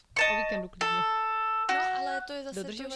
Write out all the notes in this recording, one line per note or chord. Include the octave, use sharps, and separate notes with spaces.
D#5 A5 C#6
A4
F#4